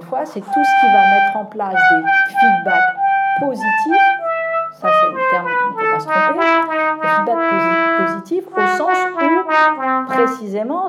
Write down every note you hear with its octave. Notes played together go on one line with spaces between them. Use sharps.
G5
F#5
G5
G5
F#5
G5
A5
G5
E5
D#5
C5
B4
A4
D#4
E4
D#4
D#4
E4
F#4
F#4
E4
D#4
C4
C4